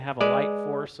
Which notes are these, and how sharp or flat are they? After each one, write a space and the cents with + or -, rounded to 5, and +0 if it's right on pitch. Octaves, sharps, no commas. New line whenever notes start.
G#3 +0 B4 +0 D5 +0